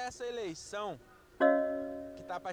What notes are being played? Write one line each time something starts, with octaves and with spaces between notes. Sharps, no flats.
C#4 F#4 C#5 D#5 F5 E6